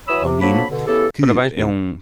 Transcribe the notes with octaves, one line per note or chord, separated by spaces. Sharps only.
E3 F#3 C#5 B5 D#6 E6
C3
F2 F#3 A#3 D4 A5 B5
B2 D3
C#3 E3 B3 E4 G4 A4